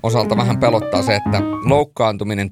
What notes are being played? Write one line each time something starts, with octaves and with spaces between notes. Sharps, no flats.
A4
G#3
G3
C3
D#4
D5
C4
G#5
G#2
D#4
C#6
G#1